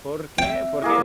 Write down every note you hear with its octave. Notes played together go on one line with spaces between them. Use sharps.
C4 E5 G5
A#3 E4 G#4 A4 D#5